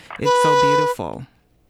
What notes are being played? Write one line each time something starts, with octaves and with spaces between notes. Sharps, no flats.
B4